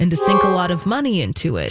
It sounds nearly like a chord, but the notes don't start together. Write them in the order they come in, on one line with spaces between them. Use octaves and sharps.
G#4 G4 C5 G5 C#5